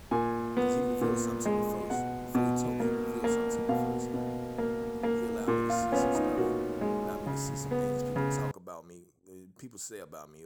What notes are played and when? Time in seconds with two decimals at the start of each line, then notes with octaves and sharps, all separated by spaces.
0.11 A#2 G#5
0.57 B3
1.01 A#2
1.46 G#3
1.90 B2 F#5
2.35 B2
2.80 A#3
3.24 A#3
3.69 B2 F5
4.14 B2
4.58 A#3
5.03 A#3
5.48 A#2
5.70 F4
5.92 B3 C#4
6.15 D#4
6.37 A#2 F#4
6.81 G#3
7.26 C#3
7.71 B3
8.16 C#3